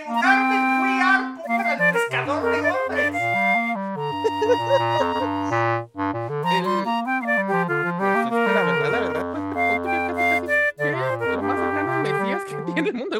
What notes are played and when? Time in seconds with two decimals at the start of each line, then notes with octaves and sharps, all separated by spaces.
0.08 A#3
0.15 A#5
0.23 C4 G5
1.44 D5
1.48 A#3 F5
1.58 G5
1.63 A#3 F5
1.79 F3 D5
1.94 A#4
2.09 C3
2.25 G2
2.41 F2 A#4
2.56 G2
2.63 D5
2.73 C5
2.87 F2
2.93 D5
3.03 G2
3.13 F5
3.19 A#2
3.35 G3
3.55 A#3
3.75 G3
3.96 D3 A#5
4.11 G2
4.27 G2
4.43 G2
4.58 A#2
4.79 A#2
4.99 F2
5.14 F2
5.20 G2
5.51 A#2
5.97 G2
6.13 A#2
6.29 D3
6.44 F3 A#5
6.65 G3 C6
6.85 A#3 A#5
7.06 C4 G5
7.22 A#3 F5
7.26 D5
7.37 G3
7.48 F3 G4
7.68 D3 F4
7.84 F3
7.99 G3 G4
8.15 A#3
8.30 A#3 A#4
8.46 G3
8.61 F3
8.76 D3
8.92 F2
9.14 F2
9.34 G2
9.54 F2 F5
9.85 G5
10.16 F5
10.47 D5
10.79 D3 D5
10.94 C3
11.00 C5
11.10 A#2
11.20 A#4
11.25 F2
11.40 G2 G4
11.57 F2
11.72 G2
11.87 C3
12.02 D3
12.19 G3
12.50 D3
12.65 F3